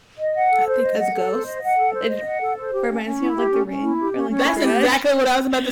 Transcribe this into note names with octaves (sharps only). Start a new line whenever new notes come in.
D#5
F#5
A4
C5
D#5
F#5
A4
C5
D#5
F#5
A4
C5
D#5
F#5
A4
C5
G4
C#4
C#4
E4
G4
C#4
C#4
E4
G4
C#4
C#4
E4
G4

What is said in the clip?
I think as ghosts. It reminds me of like the ring or like That's exactly what I was about to